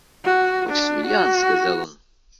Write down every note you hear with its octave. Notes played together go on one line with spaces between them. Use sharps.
F#4
D4
F#4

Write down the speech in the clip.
Максимилиан,— сказал он,—